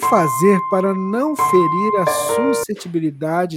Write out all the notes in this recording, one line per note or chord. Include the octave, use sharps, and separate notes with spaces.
C6
C6
D5
A#4